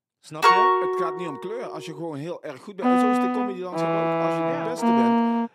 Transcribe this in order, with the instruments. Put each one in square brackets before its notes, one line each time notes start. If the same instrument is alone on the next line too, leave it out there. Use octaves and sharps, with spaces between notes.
[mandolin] F#4 A#4 C#6
[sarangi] B3
E3
A#3